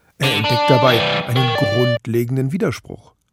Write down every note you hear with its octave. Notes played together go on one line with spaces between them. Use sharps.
D3
D4
E3 G3
A#4 G5
D5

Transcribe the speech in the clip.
Er entdeckt dabei einen grundlegenden Widerspruch.